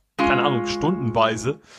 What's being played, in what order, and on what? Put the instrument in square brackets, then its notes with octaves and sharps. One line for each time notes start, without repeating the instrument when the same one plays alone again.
[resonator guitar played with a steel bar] G#3 C#4 F4